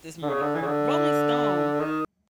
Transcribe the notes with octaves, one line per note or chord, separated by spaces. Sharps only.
D3
C#3
D3
E3
C#3
D3
D#3